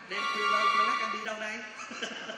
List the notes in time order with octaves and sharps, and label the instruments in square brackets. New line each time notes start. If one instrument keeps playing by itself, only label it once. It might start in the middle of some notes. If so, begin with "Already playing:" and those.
[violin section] C#6 D6 F6 B6